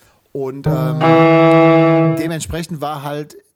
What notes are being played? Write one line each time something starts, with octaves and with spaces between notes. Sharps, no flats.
D#3
E3